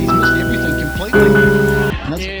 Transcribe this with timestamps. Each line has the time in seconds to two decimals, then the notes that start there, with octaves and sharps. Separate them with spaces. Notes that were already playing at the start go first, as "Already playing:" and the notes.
Already playing: B2 G3 E4
0.08 E6
0.23 F#6
1.13 C#2 C#3 G3 F#6
1.35 F#6